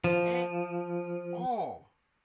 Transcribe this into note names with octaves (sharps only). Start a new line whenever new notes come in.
F3